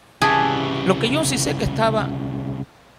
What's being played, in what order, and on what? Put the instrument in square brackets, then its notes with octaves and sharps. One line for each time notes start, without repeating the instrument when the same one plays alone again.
[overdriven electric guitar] C2 C#3 [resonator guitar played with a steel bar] E3 G4 A5 [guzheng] G#4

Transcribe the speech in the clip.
Lo que yo sí sé que estaba